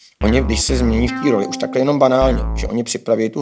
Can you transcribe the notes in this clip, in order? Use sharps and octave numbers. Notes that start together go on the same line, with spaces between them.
C#2
C2
C4
A1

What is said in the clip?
Oni, když se změní v té roli, už takhle jenom banálně, že oni připraví tu